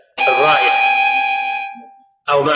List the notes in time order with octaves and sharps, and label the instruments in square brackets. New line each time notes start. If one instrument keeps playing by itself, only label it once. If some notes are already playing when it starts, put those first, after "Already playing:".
[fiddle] G5 G#5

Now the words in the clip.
الرائحة أو ما